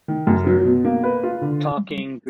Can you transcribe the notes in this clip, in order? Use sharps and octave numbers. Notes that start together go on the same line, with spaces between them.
D#3
F#2
F#3
B2
A#3
B4
F4
D3